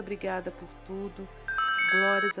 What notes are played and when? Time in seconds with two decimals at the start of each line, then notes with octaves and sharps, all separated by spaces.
1.48 G6
1.58 E6
1.68 G6
1.78 C#7
1.89 G#6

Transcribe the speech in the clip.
obrigada por tudo. Glórias